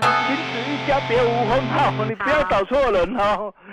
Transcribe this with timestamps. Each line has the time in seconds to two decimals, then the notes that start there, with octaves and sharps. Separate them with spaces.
0.02 C3 A3 B3 G#4 A4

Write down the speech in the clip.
仅此一家，别无分号，你不要找错人哦。